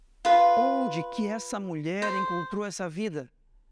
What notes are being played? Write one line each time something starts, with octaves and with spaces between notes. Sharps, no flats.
F4 B4
C5